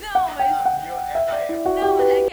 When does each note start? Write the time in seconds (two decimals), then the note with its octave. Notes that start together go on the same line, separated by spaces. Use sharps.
0.15 F#5
0.40 G5
0.65 F#5
1.15 E5
1.32 D5
1.49 E4
1.66 F#4
1.82 G4
1.99 B4